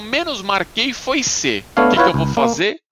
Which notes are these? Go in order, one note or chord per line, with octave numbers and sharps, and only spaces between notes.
A3 B3 D4 C#5 F5
E4 F4 B4 C#5 F#5
C#2
A#3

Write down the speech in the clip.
menos marquei foi C. O que, que eu vou fazer?